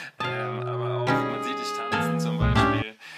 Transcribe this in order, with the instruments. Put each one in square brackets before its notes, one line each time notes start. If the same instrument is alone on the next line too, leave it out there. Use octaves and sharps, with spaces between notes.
[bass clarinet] B2 [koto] F5 A5 [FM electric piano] D#6
[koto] G3 C#4 D#4 [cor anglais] G#4
[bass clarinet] E3 [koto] A#3 A4 G#5
[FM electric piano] C2 A#2 [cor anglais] G#3
[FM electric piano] A2 [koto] A3 C#4 D4 [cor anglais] G4